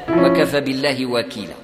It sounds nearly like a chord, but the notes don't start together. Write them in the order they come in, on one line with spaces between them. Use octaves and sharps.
E4 F3 C#4